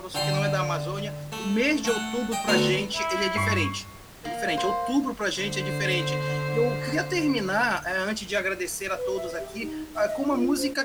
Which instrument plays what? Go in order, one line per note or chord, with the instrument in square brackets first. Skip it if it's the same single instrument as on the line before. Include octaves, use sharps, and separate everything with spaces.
[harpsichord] D3 G5 C6
A3
A3 F#5
D#5 G5
D2 A3 B3 A#5 C6
[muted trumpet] E4
[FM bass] G2 [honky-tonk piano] C#6 C7
[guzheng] A#3
C5
[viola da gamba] D3 C5
[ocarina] B4
E5
G4
D#4
E5
D#5
F4
C5